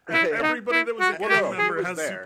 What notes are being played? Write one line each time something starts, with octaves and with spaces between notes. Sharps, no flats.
E4
D#4
E4
F#4
G4
G#4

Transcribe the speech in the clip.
e- everybody that was a Well, gang no, member was has there.